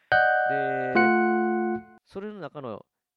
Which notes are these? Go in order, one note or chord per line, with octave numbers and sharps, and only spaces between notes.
D5 D#5 F#5 F#6 G6
A3 F4 F#5 F#6 C#7